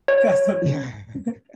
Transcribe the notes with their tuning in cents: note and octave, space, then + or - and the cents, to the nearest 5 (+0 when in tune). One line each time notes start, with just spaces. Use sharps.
C#5 -15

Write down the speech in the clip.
ke Aston Iya. Villa.